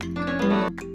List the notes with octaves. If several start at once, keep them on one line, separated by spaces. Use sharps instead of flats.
D4
C#4
B3
A3 D4 F#4 B4 D5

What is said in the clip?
Hmm.